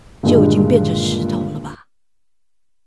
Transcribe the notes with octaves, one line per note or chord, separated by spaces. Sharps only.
G2 A#2 D3 D#3 G3 G#3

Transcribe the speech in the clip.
就已经变成石头了吧？